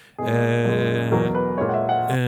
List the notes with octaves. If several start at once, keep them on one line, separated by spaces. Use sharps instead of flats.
B2 G#3 G#4
F#2 C#3 G#3
E2 B2 F#3 A#4
B4
A#2 G#3 C#5
F#5
E5
F#5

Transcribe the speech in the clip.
E,